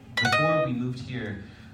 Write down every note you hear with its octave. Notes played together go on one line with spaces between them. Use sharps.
B5
F#5
D#5